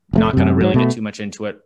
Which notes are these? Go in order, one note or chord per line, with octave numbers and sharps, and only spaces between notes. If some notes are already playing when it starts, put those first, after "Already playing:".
F1 C3 A3
F#2 C3
G#2 F#3
B2 A3